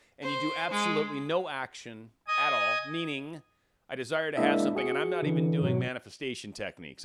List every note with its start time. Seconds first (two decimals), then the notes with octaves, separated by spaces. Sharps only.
0.23 C5
0.71 G#3
2.28 D#5 G#5 D#6
4.37 G#3 A#3 D4 E4 D#5 E5
4.75 F#4 G#4 C#7
5.22 D3 E3
5.61 G#2 B2 F#3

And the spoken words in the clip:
and you do absolutely no action at all, meaning I desire to have something and I'm not even doing manifestation techniques.